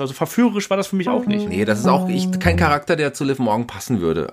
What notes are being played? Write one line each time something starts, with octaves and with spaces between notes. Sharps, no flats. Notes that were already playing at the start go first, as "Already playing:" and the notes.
B3
G#3
F#3
F2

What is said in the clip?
Also verführerisch war das für mich auch nicht. Nee, das ist auch ich, kein Charakter, der zu Liv Morgan passen würde.